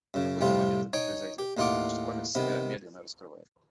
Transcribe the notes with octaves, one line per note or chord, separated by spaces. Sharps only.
F#2 C#3
F2 A2 C3 G3 F4
D#4 C#5 G5 G#5
G4
D#2 A2 D#4 F4 F#5 D6
C3 D#3 B3